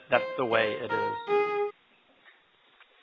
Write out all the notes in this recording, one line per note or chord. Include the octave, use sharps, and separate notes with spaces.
C5
C5
A#4
G#4